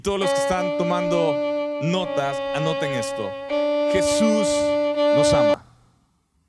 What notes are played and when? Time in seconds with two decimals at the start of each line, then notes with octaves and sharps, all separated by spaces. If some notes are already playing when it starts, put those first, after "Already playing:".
0.21 C#4
0.58 D4
2.04 C#4
3.50 D4
4.96 D4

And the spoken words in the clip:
todos los que están tomando notas, anoten esto. Jesús nos ama.